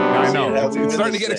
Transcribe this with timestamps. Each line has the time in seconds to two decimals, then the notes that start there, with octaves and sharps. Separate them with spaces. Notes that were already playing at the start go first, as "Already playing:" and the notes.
Already playing: C3 F#3 G3 B3 D4
0.19 G3
0.48 A3
0.77 A3